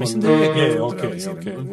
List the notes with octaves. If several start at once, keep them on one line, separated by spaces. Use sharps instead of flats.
D#3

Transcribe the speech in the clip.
Mislim da je Gafford je, okay, okay.